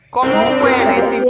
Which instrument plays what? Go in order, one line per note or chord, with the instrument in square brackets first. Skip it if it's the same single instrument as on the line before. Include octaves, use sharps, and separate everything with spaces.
[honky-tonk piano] C2 [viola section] C4
[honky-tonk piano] C2
F#2
G4
G4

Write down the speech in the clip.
¿Cómo no huele? Si bien.